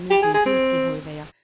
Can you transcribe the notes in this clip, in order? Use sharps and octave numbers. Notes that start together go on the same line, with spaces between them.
G4
G#4
G#4
C4